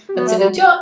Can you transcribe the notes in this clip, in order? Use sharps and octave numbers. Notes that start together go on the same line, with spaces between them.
G4
B3 F#4
A3
G3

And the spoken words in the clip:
hatırlatıyor.